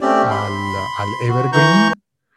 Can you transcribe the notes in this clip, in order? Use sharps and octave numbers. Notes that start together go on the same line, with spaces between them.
A3 C4 C#4 G4 D5
B5 C6
F#4
E3 A#5 C#6 G6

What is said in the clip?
al, al evergreen